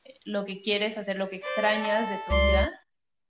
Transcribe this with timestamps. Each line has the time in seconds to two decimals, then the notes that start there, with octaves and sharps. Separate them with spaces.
1.42 C5 D5
1.78 A4
2.30 C#2 D5 C6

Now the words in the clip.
lo que quieres hacer, lo que extrañas de tu vida,